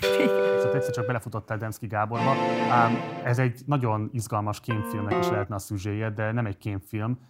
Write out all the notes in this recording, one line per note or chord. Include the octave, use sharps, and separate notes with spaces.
G3 B4
A#2 D3 E3 C4 F4 A4
A#3 C5
F3 F#4 E5 F5 D#6